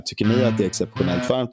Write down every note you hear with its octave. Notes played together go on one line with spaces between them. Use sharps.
A2
C3
B2